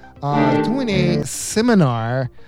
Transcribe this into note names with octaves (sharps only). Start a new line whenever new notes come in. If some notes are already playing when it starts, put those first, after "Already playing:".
D#3 A3 D4 G4
D2 D3 F3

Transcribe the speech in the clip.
uh, doing a seminar